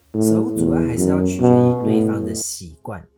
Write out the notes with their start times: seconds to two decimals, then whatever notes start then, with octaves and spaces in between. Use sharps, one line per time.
0.14 A2
0.56 E2
0.98 F#2
1.40 B2
1.83 A2